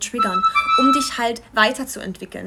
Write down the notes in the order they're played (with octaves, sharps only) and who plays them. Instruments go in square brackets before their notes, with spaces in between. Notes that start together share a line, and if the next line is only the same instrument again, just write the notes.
[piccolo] E6
E6
E6
D6
E6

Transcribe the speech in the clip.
triggern, um dich halt weiter weiterzuentwickeln.